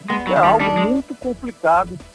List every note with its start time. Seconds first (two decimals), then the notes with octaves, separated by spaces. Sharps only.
0.10 G#3 B3
0.27 F#3
0.36 D#3
0.44 G3
0.60 G3 D4
0.77 G#3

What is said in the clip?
Isso é algo muito complicado